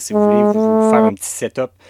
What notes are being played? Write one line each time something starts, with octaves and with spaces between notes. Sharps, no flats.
G#3
A3